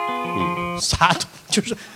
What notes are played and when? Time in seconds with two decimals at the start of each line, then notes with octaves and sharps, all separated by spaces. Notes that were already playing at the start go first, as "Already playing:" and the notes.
Already playing: F4 G#4
0.09 B3
0.24 F3
0.40 F3
0.57 F3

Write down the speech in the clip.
嗯，啥都就是，